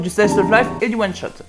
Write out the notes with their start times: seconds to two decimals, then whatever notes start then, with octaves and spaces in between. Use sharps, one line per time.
0.23 E2 C#3 E3 G3 D4 A#5
0.31 A5
0.41 A#5
0.57 C#6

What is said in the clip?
du Slice of Life et du One Shot.